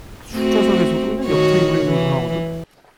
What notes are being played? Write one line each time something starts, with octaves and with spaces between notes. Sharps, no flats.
A3 C4 F#4
D#3 F#4 C#5
E3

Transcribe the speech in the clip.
수좌석에서도 그냥 옆 테이블에 있는 분하고도